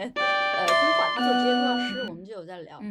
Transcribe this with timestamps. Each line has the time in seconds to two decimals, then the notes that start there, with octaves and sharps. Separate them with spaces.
0.16 D5 G5
0.68 D5 E5 C6
1.19 B3 F#5 F#6